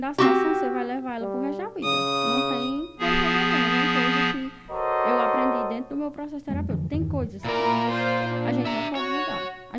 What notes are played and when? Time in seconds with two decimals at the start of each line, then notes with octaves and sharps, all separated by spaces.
0.18 C4 F#4 G4
1.21 G3
1.84 C#3 D#6
2.99 F3 B3 G#4
4.71 F#4 A4 A#4 C5 C#5 D#5
6.49 F2 F#3 G#3 B3
6.70 F2 D3 E3 F3
6.93 E2 G2 D#3 E3
7.45 A#2 E4 A#4 D5
7.90 F4 C5
8.33 D4
8.65 E5 A#5
8.95 F#4 C#5